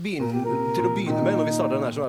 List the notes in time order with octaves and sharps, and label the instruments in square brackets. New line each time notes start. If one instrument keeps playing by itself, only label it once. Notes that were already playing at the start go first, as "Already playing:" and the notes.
[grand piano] A#2 [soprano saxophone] A#4
[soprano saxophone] G4
[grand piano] C3 [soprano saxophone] A#4
[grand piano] A#2
[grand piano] A#2 D#3 [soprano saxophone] D#4